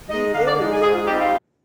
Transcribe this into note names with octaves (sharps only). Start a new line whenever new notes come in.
G#3 D#4 D#5
D3 F5
D5
G#3 D#4
G#4
G#2 G#4
F4
G3 C4 D#4 G4
F4